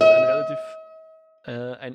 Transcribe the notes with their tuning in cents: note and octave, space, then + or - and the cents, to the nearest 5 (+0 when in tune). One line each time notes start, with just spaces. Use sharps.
D#5 +45